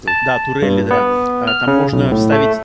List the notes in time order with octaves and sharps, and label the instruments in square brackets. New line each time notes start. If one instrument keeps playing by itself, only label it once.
[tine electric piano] A5
G2
B3
F6
C#3
B1
A2
A3